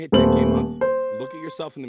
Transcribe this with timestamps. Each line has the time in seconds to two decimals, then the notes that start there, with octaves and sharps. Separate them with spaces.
0.12 D#1 A3 B3 C5 F#7
0.81 C5